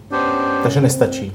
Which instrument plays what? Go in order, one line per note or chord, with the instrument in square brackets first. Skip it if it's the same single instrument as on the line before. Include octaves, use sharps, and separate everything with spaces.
[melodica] B3 D4 G4 C5 [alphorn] C#4
[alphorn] C4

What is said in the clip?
Takže nestačí?